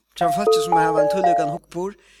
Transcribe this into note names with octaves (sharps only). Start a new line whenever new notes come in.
F5
A4
G#5
D5
F5